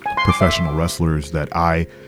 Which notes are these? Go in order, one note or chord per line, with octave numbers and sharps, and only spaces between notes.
G#5
C6
D6
E5